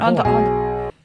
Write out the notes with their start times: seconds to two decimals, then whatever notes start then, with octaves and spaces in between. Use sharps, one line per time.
0.25 B1 G#4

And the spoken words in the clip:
poole. anda, anda